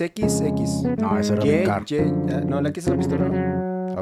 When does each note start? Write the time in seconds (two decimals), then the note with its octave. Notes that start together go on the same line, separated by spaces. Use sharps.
0.22 F2 C#3 G#3
0.85 B3
0.98 A3
1.10 G#2 G#3
1.99 F#2 D3 F3
2.87 F2 C#3 F3
2.99 F#3
3.09 F3
3.20 F#3
3.31 F#3